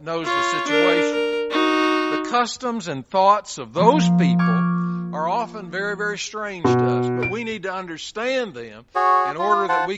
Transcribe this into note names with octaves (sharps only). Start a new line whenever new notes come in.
F4 C#5
D4 A#4
A#4
D#4 F#4
F3 A#3
C#6 D6 F6 G#6
B2
D7
F#4 G#4 C#5
F4
F4 C5 F#5 A5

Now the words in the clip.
knows the situation. The customs and thoughts of those people are often very, very strange to us, but we need to understand them in order that we